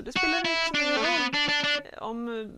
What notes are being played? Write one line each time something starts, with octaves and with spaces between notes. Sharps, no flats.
F#4
E4
D4
A3
B3
D4
D4
D4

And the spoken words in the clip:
Det spelar liksom ingen roll om